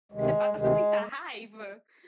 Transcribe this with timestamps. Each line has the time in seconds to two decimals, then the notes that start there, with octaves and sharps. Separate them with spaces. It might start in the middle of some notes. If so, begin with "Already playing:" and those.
0.12 D2 C3 D#3 G#3
0.54 D2 C3 D#3 G#3